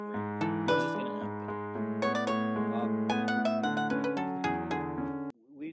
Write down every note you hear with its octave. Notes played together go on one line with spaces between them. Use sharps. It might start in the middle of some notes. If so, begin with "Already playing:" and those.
Already playing: G#3
G#2
E3 A4
D4 B4
G#3
G#2
G#3
A2
B3 C#5
D5
A2 C#5
G#3
A2
B3 G#5
F#5
A2
E5
D3 F#5
F#5
C#4 B4
B4
F#3 A4
E2 G#4
D3 G#4
C#4